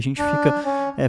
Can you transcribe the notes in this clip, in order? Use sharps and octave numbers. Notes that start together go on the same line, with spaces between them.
D4
C#4